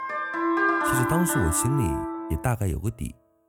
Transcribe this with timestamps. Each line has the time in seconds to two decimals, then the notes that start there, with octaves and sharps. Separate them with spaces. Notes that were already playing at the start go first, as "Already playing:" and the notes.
Already playing: C5
0.09 D5
0.33 E4
0.57 G4
0.68 E4
0.81 D4
1.29 D4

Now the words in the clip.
其实当时我心里也大概有个底。